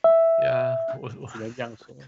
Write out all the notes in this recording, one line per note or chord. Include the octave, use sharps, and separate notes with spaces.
E5